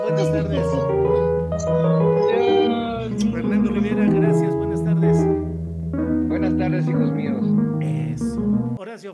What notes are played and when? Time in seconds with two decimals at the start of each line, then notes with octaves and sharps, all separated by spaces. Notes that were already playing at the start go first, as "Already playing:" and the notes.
Already playing: B4 D#5
0.09 D#3
0.25 E2
0.42 E2
0.57 C#3 A#4 C#5
0.72 C#3 A#4 C#5
0.89 E2 G4 A#4
1.05 E2 G#4 B4
1.20 E2
1.37 E2
1.52 G2 D#5
1.67 E3 B4 D#5
1.84 E3 A#4 C#5
2.00 G2 G#4 B4
2.16 G2 G#4 B4
2.32 G2 G4 A#4
2.48 G2 D#4 G4
2.64 G2 A#3
2.80 C#2
2.96 B2
3.11 C#2 G#3
3.22 A#3
3.28 B2
3.33 A#3
3.44 C#2 G#3 B3
3.59 C#2 A#3
3.69 G#3
3.76 B2 A#3
3.91 C#2 G#3 B3
4.07 E3 D#4 G4
4.23 C#3 E4 G#4
4.39 C#3
4.55 E2
4.71 E3
4.87 E3
5.03 E2 E4 G#4
5.18 E2 D#4 G4
5.35 E2
5.50 E2
5.67 E2
5.83 E2
5.93 C#4
5.98 E2 B3 D#4
6.14 E2
6.30 E2 B3 D#4
6.46 E2
6.62 D#3
6.78 D#3
6.88 B3
6.94 G#2 A#3 C#4
7.10 G#2
7.26 G#2 A#3
7.41 D#3 G#3
7.58 G#2 A#3
7.73 D#3
7.90 B2
8.06 C#2
8.21 C#2 A#3
8.37 B2 G#3
8.53 B2 A#3